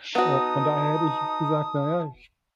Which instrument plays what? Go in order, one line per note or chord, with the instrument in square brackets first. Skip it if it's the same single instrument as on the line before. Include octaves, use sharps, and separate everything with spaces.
[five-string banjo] B3 F#4 [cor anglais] D#4 [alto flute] A5 [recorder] D#6